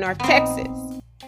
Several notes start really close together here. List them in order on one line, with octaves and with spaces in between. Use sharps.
B3 C4 D#4